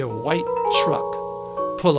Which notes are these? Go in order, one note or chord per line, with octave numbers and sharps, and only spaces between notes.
E4 A4 A#4 C#5 A#5
A#4 A#5
B4 B5
A#4 A#5
G#4 G#5
C#5 C#6
D#4 F#4 B4 C#5 C#6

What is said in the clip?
a white truck pull